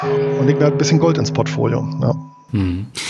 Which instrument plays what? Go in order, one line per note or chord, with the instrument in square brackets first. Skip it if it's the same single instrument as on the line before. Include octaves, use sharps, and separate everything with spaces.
[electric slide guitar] D#3 C4 C#5 [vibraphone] G#4
[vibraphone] B5